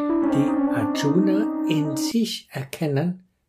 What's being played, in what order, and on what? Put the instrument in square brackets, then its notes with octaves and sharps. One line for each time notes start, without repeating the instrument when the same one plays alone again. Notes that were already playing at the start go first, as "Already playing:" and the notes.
Already playing: [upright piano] D4
[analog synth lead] E4
[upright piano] C#4
[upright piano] C4 [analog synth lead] D#4
[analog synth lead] D#4
C#4
D4
D4
D#4
D4
D#4